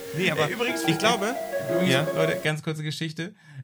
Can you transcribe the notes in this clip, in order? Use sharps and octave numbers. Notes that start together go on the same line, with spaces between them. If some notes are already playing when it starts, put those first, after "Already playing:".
Already playing: C#4 G4 A#4
E4 A#4 G#5
G5
E5
F5
E5
C#5
C#4 F4 G#4 E5
C5
C#5
C#5
C#5
E5